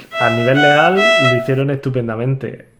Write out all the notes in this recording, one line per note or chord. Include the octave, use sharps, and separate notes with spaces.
E5
F#5
E5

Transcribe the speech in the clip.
a nivel legal lo hicieron estupendamente.